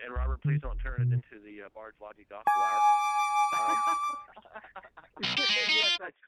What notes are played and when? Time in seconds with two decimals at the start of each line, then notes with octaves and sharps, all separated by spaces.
0.16 B1
0.45 D3
0.64 E1
0.98 B2
2.47 G#5 D6
5.24 B1
5.38 G4
5.49 G#3
5.69 D#4
5.83 F4